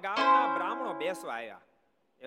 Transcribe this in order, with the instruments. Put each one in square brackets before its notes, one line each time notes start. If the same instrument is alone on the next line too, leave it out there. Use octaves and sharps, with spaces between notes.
[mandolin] C#4 E4 B4 C5